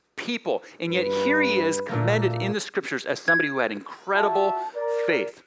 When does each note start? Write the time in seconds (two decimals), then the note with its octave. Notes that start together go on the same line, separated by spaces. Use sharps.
0.90 G2 B4
1.89 A#2 A3 A#3
3.28 G#6
4.15 F4 F#4 E5 A5
4.75 A#4 D5